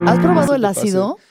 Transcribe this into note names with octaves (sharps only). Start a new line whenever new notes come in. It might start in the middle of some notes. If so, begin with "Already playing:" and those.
Already playing: A#2 F3